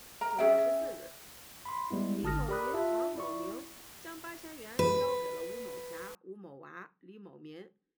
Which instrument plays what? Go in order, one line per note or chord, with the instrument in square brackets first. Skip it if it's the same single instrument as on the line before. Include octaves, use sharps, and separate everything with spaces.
[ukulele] A#4 A#5
C#4 G#4 E5 G5
[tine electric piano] B5 C6
G3 G#3 B3 E4
G#1 D3 A5 D#6 F6 A#6
G4 A#4 D5 B5 D#6 F#6
F4 E5 A5
E4 D5 C#6
[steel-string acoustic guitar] B4